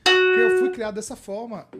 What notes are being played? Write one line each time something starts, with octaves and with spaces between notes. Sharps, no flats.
F#4